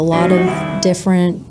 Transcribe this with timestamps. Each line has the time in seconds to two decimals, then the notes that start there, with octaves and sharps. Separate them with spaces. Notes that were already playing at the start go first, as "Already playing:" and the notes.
0.13 A2 F#3 D4
0.20 C#4
0.29 D#4
0.37 F#4
0.46 F2 C3 D#3 G3 E4